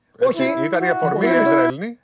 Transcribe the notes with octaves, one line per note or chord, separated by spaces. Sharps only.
E4
F#4
E4